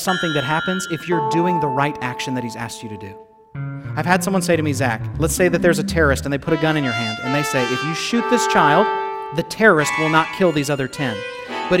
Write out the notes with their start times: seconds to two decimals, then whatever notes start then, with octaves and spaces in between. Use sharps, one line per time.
0.08 F6 F#6 G#6 A6 F#7
1.11 A3
1.33 A5
3.55 C#3
3.84 A#2
4.15 F3
4.54 G#2
4.77 A#2
5.01 A2
5.14 C#2
5.37 C4
5.52 G3
5.89 D#2
6.46 E4
6.84 F5
7.25 A4
7.56 G4
8.11 G4 A4
9.79 G#5 A5 B5 C#6 D6 G#6
10.44 F6
10.93 B4 C5
11.47 G3 B3 E4 F#4 G#4 A4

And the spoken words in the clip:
something that happens if you're doing the right action that He's asked you to do. I've had someone say to me, Zach, let's say that there's a terrorist and they put a gun in your hand and they say, if you shoot this child, the terrorist will not kill these other 10. But